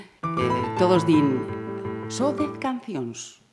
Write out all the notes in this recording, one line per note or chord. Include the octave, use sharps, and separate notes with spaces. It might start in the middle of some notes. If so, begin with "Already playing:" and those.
E3 D6
A2 D6
B5
A2 A5
A2 A5
E3 B5
A2 B5
G3
A2
G3
A2
A2
G3
A2 D6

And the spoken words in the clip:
Eh, todos din, só so dez cancións.